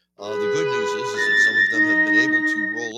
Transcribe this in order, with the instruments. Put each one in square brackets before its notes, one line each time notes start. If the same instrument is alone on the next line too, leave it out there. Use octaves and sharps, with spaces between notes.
[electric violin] G#4 B4
[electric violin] A6 [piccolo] A#6
[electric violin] D#4